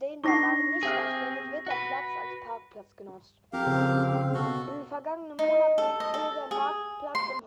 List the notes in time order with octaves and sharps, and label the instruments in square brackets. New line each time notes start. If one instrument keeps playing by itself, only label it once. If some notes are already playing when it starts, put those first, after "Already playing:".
[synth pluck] D4 D#4 [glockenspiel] C#6 A#6 C7
[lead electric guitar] C4 G#4 [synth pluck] G4 E5 F6
[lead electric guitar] F#4 B4
[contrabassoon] F2 [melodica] G4 A#4 [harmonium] F5
[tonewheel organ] C#3 C4
[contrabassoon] B2 [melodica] F#4 A4
[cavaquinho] D#4
A4
D#5
A4
G#4
C6